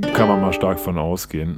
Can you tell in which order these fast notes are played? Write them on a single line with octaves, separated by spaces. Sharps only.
D4 D5 G#4 G4